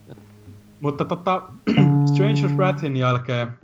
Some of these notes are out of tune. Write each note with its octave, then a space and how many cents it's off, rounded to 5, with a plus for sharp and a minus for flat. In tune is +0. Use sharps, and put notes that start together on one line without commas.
D3 -45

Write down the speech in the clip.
Mutta tota, Stranger's Wrathin jälkeen,